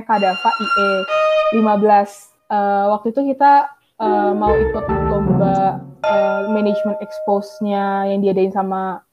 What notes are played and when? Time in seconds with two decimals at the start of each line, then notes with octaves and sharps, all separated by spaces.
0.14 F6
0.63 F6
1.08 D#5
4.02 D#4 F#4
4.46 C2 A4 A#4 A6
4.74 E2 D5
4.88 C2 D#3 A3 G4 A5 E6
5.26 C#3 F3 F#3 A#3 C4
6.04 D#5 A5 F6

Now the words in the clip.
Kadava IE 15. Uh, waktu itu kita uh, mau ikut lomba uh, management expose-nya yang diadain sama